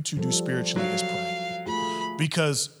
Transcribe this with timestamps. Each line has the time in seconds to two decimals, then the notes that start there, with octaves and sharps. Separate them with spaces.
0.17 F3 G3 A4
0.76 F#3 F5
1.67 A3 F4 G#4 B5